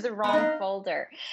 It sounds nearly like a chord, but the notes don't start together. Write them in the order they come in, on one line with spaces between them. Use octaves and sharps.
B3 D#5 D#4 F5